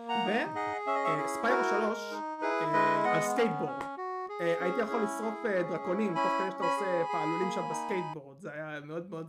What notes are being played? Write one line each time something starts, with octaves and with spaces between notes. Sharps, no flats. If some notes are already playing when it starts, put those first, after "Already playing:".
Already playing: A#3
F#5 A#5
D#4
G#4 D#5 F#5
C#4 E5
D#5
C#5 E5
E4 G#4
F#4 A#4
G#3
D#4
E4 G#4 B4
G#3 B4 D#5
B3 D#5 F#5
C#4
C#4
F#4
G#4
C#4
E4
G#4
C#4
E4
C#4 G#5 B5
C#4
G#5 B5
G#4
G#4
A#3
D#4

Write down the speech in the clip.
נכון. ו Spyro 3 אה, על סקייטבורד. הייתי יכול לשרוף דרקונים תוך כדי שאתה עושה פעלולים שם בסקייטבורד, זה היה מאוד מאוד